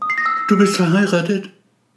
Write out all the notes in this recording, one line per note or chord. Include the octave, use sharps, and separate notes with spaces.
D#6
C7
A#6
E6